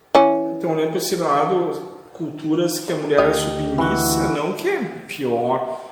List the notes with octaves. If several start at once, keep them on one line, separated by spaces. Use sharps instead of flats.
E3 C#4
D2 G4 D#5
E3 F#4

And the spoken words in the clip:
Então, olhando para esse lado, culturas que a mulher é submissa, não que é pior,